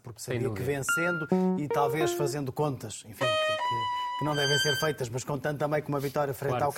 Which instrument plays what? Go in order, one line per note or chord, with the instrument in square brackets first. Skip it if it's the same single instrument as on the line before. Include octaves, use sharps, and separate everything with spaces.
[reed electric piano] F6
F#3
A#4
F4
[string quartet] D#5
B5
G6